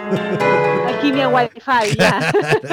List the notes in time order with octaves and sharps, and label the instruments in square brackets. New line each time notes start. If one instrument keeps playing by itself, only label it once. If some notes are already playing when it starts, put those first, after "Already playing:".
Already playing: [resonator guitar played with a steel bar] G#3 F#4 A4
F3
D3 G#4 B4
F#3
A3
D3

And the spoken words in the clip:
Alquimia Wi-Fi, ya.